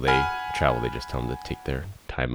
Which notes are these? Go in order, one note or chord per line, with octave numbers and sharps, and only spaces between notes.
F#5 G#5 B5 F6 D#7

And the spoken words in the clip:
they travel. They just tell them to take their time